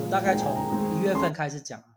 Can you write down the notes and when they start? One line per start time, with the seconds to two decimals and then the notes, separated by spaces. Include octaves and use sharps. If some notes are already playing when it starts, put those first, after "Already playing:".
Already playing: A#2 F3 G#3 F5
0.25 A#2 G#3 C4 D#4 G5
0.40 G#5
0.55 A#5
0.70 D#3 G#3 C4 D#4
1.15 C#4 C6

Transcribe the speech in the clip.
我大概从一月份开始讲。